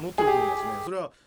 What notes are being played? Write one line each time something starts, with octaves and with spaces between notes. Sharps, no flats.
G#4
G4